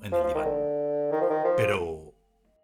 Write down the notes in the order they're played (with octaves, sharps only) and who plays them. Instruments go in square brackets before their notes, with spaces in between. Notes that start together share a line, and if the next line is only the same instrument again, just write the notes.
[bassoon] F3
F3
D#3
D3
D#3
F3
D#3
F3